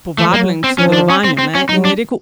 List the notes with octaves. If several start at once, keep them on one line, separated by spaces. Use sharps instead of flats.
E3 A3
F3
A#3
F#3
C4
F3 C#4
D4
C#4
C4
C4
C#4
F#3 D#4
D4